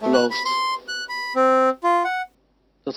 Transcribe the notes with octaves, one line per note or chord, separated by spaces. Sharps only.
A3
F#6
B5
C6
F#6
B5
C4
F4
F#5